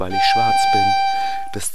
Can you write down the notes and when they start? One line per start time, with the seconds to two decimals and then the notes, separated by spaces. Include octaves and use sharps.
0.12 G5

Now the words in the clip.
weil ich schwarz bin? Das